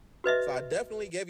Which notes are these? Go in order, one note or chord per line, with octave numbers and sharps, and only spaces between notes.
F#4 B4 D#5 E5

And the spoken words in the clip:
So I definitely gave